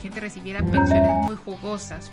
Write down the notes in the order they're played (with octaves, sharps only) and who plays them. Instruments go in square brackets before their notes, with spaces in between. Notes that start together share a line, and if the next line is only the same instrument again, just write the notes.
[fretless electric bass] E2 G2 F3
[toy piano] C#4 C#5 A#5
E5
G#5